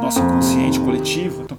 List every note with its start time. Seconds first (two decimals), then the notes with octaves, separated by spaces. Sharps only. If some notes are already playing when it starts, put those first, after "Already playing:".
Already playing: A#3
0.16 F2
0.40 C3
0.63 D#3
0.87 G4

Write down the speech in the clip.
nosso inconsciente coletivo, então